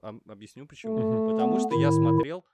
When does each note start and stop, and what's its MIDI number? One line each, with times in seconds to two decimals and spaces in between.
0.85 1.69 57
1.41 1.63 59
1.72 2.18 45
1.72 2.18 51
1.72 2.18 64